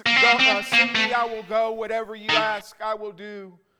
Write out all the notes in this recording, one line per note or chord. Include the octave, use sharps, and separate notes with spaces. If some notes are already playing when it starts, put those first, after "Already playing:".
A#3
C4
A#3
C4
A#3
A3
D#3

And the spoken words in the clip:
go, uh, send me, I will go. Whatever you ask, I will do.